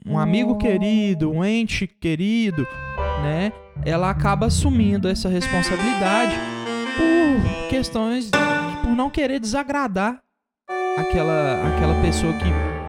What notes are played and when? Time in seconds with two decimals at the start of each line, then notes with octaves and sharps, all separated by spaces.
0.05 G#3
2.50 C5
2.74 C#2
2.98 D2 G3 B4 D5
3.76 C2 D3
4.16 D3 D#3
4.47 E2 A2 F3
4.73 G2 F#3 A#3
4.91 A3
5.41 C4
5.65 F3
5.79 G4
6.05 E4
6.31 A#2
6.65 A#3
6.86 C4
7.44 E3
8.33 D4
10.69 F#4 D5
11.64 D#2 A3 G5
12.42 D#2 G#2 G4 A4 C#5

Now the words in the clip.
um amigo querido, um ente querido, né? Ela acaba assumindo essa responsabilidade por questões de, por não querer desagradar aquela aquela pessoa que